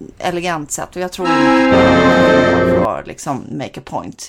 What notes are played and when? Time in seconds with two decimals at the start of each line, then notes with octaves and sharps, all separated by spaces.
1.24 C4 E4 G#5 A#5 E6
1.71 A#1 F#2 A4 C5 D5 D#5